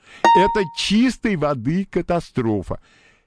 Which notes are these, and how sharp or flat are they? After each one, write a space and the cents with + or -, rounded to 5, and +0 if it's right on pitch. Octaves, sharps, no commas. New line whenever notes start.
A#5 -10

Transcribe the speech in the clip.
Это чистой воды катастрофа.